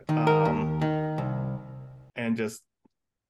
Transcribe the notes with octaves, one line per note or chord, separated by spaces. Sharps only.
D#3
A#4
D#2
D#3
C2